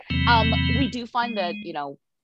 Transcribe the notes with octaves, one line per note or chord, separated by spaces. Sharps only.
E2 C3 E3 F#3 A#3 C4
G#3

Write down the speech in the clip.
Um, we do find that you know